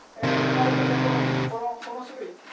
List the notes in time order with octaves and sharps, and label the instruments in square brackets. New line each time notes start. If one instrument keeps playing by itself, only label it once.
[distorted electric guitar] C3 D#3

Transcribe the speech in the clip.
えー、生まれた心っていうのはこのこの種類、